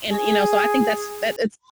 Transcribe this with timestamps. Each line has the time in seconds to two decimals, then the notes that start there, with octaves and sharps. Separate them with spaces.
0.12 G#4